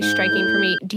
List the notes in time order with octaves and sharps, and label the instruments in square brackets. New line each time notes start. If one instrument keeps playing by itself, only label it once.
[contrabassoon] G#2 [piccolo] G6
[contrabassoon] A2